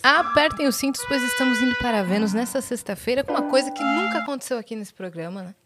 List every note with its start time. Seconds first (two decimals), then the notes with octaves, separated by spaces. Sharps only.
0.15 D6 E6 G#6
1.00 B4
2.07 F#2
3.28 D4 B4 G5
3.78 A3 F5 G#5 E6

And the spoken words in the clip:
Apertem os cintos, pois estamos indo para Vênus nessa sexta-feira com uma coisa que nunca aconteceu aqui nesse programa, né?